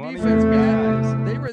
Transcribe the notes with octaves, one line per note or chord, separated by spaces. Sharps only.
E2 C3 A3
E2 C3